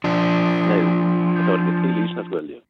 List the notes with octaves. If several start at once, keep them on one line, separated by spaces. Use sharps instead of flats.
F3 D4